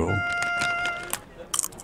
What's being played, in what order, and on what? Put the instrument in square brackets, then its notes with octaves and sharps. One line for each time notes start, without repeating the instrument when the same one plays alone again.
[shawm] F5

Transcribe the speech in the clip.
oğlum.